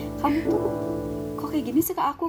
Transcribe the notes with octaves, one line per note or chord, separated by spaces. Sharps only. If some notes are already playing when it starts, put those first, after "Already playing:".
Already playing: A2 E3 A3 D4
A2 E3 A3 D4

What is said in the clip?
kamu tuh kok kayak gini sih ke aku?